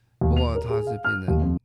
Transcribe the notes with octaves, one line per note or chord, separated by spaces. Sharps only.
D#2
F7
A#4
G#4
F5
F6
D#2
F2